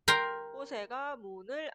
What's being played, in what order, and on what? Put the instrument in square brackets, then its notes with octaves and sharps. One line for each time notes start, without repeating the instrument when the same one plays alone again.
[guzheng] A#4 G5 A#5 C6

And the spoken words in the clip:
호세가 문을